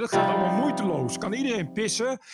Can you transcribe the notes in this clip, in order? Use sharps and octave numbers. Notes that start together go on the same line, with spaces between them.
C3 F3 G3 D#4